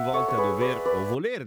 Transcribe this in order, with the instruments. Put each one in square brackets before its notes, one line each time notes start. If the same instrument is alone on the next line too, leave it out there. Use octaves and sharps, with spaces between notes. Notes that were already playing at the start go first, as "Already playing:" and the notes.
Already playing: [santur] E5 F#5
A4 C#5
C#5
G#4 B4
B4 D5
B4 D5